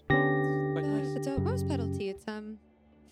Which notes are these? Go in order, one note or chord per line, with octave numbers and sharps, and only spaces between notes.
D3 B3 C#4 G4 A#6
F#2 C#3